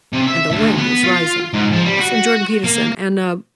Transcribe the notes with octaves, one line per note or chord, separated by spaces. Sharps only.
C3
E5
D2
B3
F4
G#2
F3
G3
F#4
A#3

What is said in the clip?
and the wind is rising. That's from Jordan Peterson, and uh,